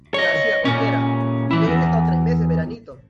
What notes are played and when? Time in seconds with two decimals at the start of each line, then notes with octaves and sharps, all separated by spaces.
0.14 C#5 D#5
0.65 A#2 C#4
1.51 E3 E4
1.67 E2